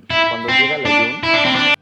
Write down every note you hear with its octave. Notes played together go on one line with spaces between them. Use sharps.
E4
C4
D4
E4
D4
C4
D4